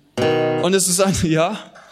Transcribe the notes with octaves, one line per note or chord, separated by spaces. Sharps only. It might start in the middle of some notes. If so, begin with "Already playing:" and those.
B2 D#3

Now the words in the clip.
Und es ist ein, ja,